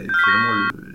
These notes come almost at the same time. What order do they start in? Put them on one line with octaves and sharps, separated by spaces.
G6 F6 B6 C#6 A#6